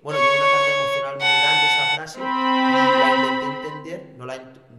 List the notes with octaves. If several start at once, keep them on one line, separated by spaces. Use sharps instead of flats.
C#5 C#6
F#5 A5
C4 B5